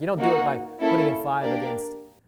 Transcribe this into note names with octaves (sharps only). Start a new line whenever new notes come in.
A#3 D#4 F#4
A#3 C#4 E4 A4
A#3 D4 G4 A#4 D5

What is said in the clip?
You don't do it by putting in five against